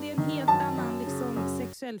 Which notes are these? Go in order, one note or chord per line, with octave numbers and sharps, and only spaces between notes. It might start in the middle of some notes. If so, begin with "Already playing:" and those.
Already playing: G2
D#3
F#2 A5
F#2
C#3
F#2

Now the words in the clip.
det är en helt annan liksom sexuell